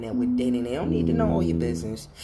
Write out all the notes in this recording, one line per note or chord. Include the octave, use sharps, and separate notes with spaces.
B3
E2